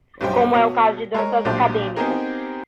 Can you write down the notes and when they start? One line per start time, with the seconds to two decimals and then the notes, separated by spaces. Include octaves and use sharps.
0.21 B1 G2 G3 C#4 C5 G5
0.54 B2 B3 C#5 A#6
1.14 G#3 A#4 C#5
1.45 B1 A#2 D4 G4 C5
1.96 B3 C4 D#4 G4 G#4 A#4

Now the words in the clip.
oh. como é o caso de danças acadêmicas,